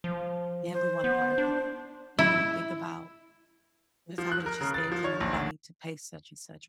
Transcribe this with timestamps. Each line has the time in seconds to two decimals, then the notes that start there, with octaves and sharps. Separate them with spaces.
0.04 F3
0.73 C5
1.04 B3
1.38 D4
2.19 E4
4.18 F3
4.32 F#6
4.46 A#4
4.61 C#3
4.74 A6
4.92 F3
5.04 C#5
5.20 A#1
5.33 D2